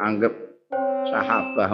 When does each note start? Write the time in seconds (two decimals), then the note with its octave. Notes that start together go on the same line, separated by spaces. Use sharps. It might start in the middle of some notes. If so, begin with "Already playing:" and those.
0.72 C4 C5 C#5 G5
1.32 E7